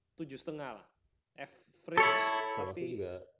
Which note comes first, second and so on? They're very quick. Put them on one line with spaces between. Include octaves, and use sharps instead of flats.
A4 C#5 E4